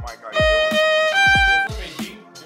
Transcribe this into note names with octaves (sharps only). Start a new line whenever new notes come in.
D#5
D#5
G5